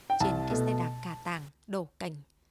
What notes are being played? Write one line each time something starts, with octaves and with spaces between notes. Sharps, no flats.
G5
C2 A5
B2 A3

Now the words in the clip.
trên cái xe đạp cà tàng, đổ cành.